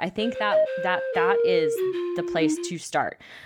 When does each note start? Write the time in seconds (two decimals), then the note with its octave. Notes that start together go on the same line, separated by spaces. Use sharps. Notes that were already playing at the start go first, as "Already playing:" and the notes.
0.18 C5
0.33 C5
0.50 D#5
0.65 C5
1.13 A#4
1.76 F#4
1.92 F4
2.39 D#4
2.55 F4